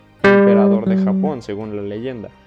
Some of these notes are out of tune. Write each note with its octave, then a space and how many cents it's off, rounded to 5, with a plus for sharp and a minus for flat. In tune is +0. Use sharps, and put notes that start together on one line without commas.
G3 +30
G3 -45